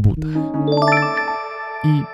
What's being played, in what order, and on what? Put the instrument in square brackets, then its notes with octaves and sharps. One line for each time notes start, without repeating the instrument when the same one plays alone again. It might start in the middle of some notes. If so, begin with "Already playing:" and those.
[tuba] D#3
[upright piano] C#4 D#4
[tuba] D3 [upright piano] C#4 D#4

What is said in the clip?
butach. I